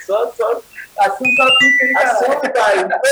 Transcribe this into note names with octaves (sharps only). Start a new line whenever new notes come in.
D#7
E7
F7
B6